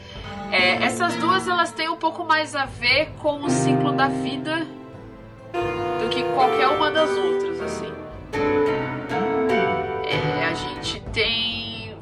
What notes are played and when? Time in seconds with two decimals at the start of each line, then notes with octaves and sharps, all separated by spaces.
0.24 G3
0.58 A#2 E4 A4 C5
1.09 E2 E4 A#4
3.44 C3 D#3 F4
5.54 D#3 B3 F4
6.39 A#3 F#4 G4 A4
6.97 B3 G4
7.59 E2 D#3 F#3 A3 D#4
8.33 F#3 G#3 C4 D4 A4 B4
8.66 G#2 C3 C#4 D#4
9.09 F#2 A3 A#3 E4 F#5
9.49 F#4 G4 A4 B4 F5 F#5
10.10 B2 D3 D#3 B3 F#4
10.76 A2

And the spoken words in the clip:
É, essas duas elas têm um pouco mais a ver com o ciclo da vida do que qualquer uma das outras, assim. É, a gente tem.